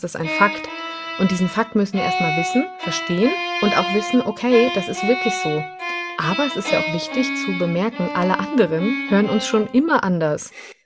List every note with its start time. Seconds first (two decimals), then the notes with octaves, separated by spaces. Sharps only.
0.24 D#4
0.66 E4
1.94 F#4
2.80 E4
3.22 F4
4.50 F4
4.94 F#4
5.79 F4
6.21 E4
6.65 D#4
7.08 C#4
7.92 D4
8.78 C#4
9.21 C4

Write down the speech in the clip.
Das ist ein Fakt. Und diesen Fakt müssen wir erstmal wissen, verstehen und auch wissen, okay, das ist wirklich so. Aber es ist ja auch wichtig zu bemerken, alle anderen hören uns schon immer anders.